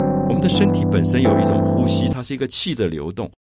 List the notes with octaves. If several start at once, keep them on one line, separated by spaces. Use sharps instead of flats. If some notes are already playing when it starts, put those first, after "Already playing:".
Already playing: G1 G2 F#3 C4
G2 E3 B3
G2 E3 A3 C4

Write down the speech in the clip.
我们的身体本身有一种呼吸，它是一个气的流动。